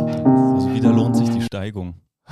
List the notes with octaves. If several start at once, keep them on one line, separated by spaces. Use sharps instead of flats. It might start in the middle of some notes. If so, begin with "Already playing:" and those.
Already playing: A#2 D#3
C3
A#2
A#2
A#2